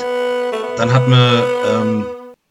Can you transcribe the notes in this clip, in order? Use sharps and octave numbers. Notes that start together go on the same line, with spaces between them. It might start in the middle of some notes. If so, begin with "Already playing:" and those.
Already playing: B3
A3
B3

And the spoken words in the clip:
Ja. Dann hat man ähm,